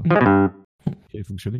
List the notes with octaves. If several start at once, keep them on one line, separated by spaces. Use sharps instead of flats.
F3
G#3
B2
G2